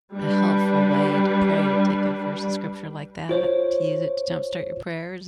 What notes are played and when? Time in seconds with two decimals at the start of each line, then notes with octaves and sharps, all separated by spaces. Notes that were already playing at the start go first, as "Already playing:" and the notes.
0.16 G3 D4 B4
3.29 F4 C5 C#5